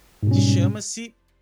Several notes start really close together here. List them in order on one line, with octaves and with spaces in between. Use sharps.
G#2 B2 C#4 G3